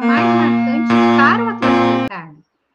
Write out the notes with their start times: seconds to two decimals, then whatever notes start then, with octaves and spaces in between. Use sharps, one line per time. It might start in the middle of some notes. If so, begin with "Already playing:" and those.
Already playing: A#3
0.17 A#2
0.90 A#2
1.62 A#2 C4